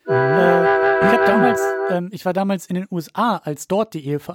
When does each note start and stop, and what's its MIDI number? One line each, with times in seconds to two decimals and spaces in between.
0.06 1.90 64
0.06 1.90 67
0.06 1.90 71
0.06 1.90 90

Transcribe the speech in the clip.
Mhm. Äh, ich habe damals, ähm, ich war damals in den USA, als dort die Ehe für